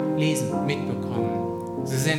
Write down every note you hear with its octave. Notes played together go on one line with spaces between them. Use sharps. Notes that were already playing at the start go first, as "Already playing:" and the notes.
Already playing: D#3 G3 C4
G2 D#3 G3 C4 F4
F3 A#3 F4 A#4
C3 F3 G#3 C4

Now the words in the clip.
lesen, mitbekommen. Sie sind